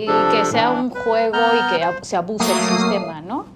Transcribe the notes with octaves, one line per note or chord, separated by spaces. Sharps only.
C3 F3 D4 A4
E3 D4
B4
B3 A#5 F6 G6
C5
F#3 A3 A#3 D#6 C7 D#7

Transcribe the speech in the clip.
y, y que Sí. sea un juego y que se abuse el sistema, ¿no?